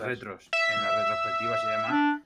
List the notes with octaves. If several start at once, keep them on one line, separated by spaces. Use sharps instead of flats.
E5
D4